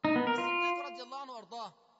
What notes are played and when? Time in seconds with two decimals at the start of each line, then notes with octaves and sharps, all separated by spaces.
0.05 D#4
0.16 B3
0.27 A#4
0.38 F4